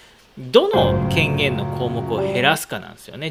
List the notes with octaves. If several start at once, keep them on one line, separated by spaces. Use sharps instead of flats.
G1 C#2 F#2 A2 C5
G3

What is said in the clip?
どの権限の項目を減らすかなんですよね。